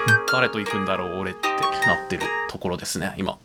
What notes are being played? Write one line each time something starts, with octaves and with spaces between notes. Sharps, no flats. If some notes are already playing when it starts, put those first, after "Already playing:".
Already playing: A#3 C#4 G#4
G6
F6
A#3 F4 G#4
C4 D#4 G4 D#6
C#6
A#5
A#3 D#4 G#4 A#5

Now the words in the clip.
誰と行くんだろう俺ってなってるところですね今。